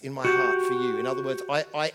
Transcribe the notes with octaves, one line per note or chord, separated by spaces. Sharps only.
F#4 G4